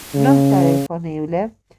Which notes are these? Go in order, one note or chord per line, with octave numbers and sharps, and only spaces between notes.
C#3